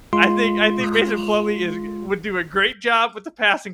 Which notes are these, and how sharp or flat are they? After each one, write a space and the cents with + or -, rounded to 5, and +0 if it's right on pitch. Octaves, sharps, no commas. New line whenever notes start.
G#3 +15 F4 +0 C6 +0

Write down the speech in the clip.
I think I think Mason Plumlee is would do a great job with the passing